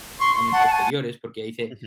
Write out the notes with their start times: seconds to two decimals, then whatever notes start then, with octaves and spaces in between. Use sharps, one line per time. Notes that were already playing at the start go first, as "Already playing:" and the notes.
0.20 C6 C#6
0.52 F#5 A5
0.67 A5
0.72 G#5